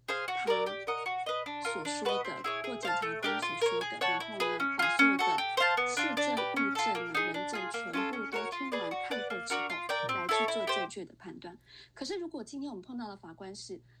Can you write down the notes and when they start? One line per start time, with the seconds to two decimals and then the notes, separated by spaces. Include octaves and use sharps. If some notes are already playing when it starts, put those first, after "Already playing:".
0.08 G#4 C5 F5
0.28 F#4
0.47 A#4 D5
0.66 G4
0.87 A#4 D#5 F#5
1.06 F#4
1.26 B4 D#5
1.46 D4
1.65 F4 A#4
1.85 D4
2.05 F#4 B4 D#5
2.25 C4
2.44 E4 G#4 C#5
2.64 G#4
2.83 C5 F5 A5
3.02 A3
3.23 D4 G4 A#4
3.42 F4
3.61 A#4 C#5
3.81 G#4
4.01 C#5 F#5 A5
4.20 E4
4.40 G#4 B4
4.60 C#4
4.79 F4 G#4
4.99 C#4
5.19 F#4 A4
5.38 G4
5.57 C5 F5 A5
5.77 B3
5.97 D4 F4
6.17 D4
6.37 G4 B4
6.56 C#4
6.75 F4 A4
6.95 A#3
7.15 D#4 G#4
7.34 D4
7.53 F4 G#4
7.74 A#3
7.94 C#4 F4 A4
8.13 C#4
8.32 F#4 A#4 C#5
8.52 F4
8.72 G#4 B4 D5
8.91 F#4
9.11 B4 D5 F#5
9.30 A#3
9.50 D4 F#4 A#4
9.70 F4
9.89 A#4 D5 G5
10.09 C4
10.29 E4 A4 C#5
10.48 E4
10.67 G4 C5